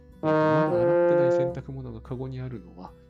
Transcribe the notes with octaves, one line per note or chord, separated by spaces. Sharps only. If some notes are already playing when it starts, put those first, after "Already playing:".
D#3
F3